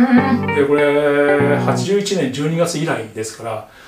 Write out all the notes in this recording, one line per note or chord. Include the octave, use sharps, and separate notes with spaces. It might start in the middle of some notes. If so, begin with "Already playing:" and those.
G2 D3 G3 A4
A4
A#4
A4
G4
B2 F#3 G#4